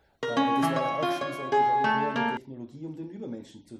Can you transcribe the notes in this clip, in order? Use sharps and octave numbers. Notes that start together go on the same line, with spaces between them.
A#4
C#4
E3
C#5
F4
C#5
G#4
A3
A#3